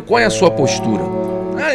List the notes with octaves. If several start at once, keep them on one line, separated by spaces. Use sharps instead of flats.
A2
F#3
A2
A2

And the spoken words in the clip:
qual é a sua postura? Ah,